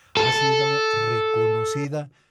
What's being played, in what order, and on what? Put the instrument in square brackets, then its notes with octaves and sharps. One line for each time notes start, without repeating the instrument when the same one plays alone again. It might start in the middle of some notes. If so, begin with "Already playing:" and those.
[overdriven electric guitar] A4